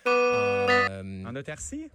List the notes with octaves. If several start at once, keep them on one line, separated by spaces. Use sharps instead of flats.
B3 D6 D#7
B3 D#6 A6 B6